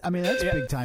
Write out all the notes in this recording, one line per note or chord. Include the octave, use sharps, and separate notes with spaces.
C5